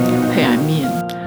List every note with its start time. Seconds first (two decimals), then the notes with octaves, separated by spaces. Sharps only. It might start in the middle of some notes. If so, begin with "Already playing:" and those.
Already playing: B2 F#3 B3 D#4 F#4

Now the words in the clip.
黑暗面。